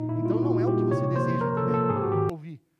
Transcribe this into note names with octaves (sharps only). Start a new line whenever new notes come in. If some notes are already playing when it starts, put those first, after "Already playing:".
Already playing: A#2 D#4
E4
G3 A#3
F4
A#2 F#4
G3 A#3 G4
C3 C#5
F3 A#3 C5
C3 A#4
A4
F3 A#3
A4
G#2 G#4
G4
F#4
D#3 G4